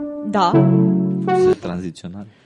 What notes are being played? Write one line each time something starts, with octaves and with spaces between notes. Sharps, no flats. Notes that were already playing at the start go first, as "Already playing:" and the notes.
Already playing: D4
C#3 F#3 A3 E4
F#4